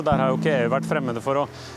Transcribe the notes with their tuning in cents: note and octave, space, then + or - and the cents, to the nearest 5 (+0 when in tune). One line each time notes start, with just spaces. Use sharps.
E3 -15 A3 +0 D4 +0